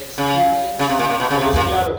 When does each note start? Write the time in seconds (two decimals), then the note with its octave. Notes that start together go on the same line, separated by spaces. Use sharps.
0.18 C#3
0.79 C#3
0.90 C3
0.99 A#2
1.10 A#2
1.20 B2
1.31 C#3
1.41 C3
1.56 A#2